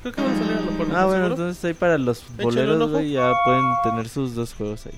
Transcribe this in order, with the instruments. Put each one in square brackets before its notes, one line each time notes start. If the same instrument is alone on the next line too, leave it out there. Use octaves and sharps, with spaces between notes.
[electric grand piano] F3 G3 G#3 D#4
[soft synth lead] F5 [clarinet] C#6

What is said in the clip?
Creo que van a salir a la par. Ah, bueno, seguro. entonces ahí para los boleros, güey, ya pueden tener sus dos juegos ahí.